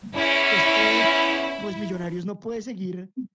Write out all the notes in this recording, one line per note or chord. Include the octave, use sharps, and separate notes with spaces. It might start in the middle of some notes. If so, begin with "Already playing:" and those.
E2 C#4 E4